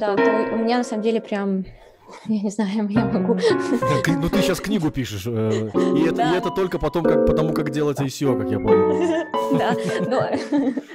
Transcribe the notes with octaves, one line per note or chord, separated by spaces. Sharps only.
C4 C#4 E4 A#4
C2 C4 A#4 D#5 F5
F#3
C#4 F4 F#4
B1 C5 C6
C#4
C4 G4 G#4 A#4 C5 C#5
F#3 C4 D4 F4 F#4 G#4
F5
B5
A#3 D#4 G4 A4 B4 C5
C4 F#4
G2 F#3 D#4 F#4 A4
A6
A#3 A4 C#5 B5
C5